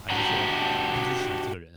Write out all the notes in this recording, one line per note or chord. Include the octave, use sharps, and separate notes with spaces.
D4 F#4 G4 F#5 A#5